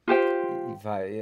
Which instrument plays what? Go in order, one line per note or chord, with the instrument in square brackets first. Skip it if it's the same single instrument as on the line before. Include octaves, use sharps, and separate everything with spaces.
[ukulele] F4 G4 C5 G5